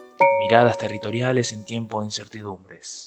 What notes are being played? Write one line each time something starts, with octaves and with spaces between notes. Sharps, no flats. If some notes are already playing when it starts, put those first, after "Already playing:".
C#5 A#5 C#7 D7